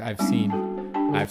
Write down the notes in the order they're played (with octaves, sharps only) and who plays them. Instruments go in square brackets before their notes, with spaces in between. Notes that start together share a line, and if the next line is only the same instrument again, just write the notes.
[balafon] G3 G#3 B3 C#4 D4 E4
F#4 A4 G5 A5
C5
D4 G4 G5 A5
D3 F#4 G#4